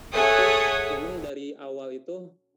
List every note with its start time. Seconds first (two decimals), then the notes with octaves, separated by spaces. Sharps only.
0.13 G#4 A4 C#5 E5 F#5 D#6